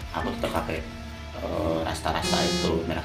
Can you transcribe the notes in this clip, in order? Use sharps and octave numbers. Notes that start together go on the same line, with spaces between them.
A#3 A6
F1 C2 D#3
F3 F#3 G#4 D#7